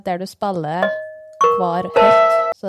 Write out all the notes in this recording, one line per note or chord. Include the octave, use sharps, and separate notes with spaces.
D#5
A#4 C#6
A#4 C5 E5 A5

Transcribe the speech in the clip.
der du spiller hver helt. Så